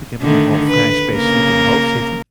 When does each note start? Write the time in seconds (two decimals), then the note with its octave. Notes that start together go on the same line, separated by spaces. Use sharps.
0.22 D3 D#3 A3
0.68 B4
1.15 C#3 A#3 A#4